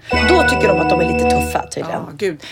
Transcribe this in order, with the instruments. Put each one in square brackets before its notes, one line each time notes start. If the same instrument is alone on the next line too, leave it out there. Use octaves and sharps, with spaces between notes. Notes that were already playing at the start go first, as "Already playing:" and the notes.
[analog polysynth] D#2 B4 F#5 E7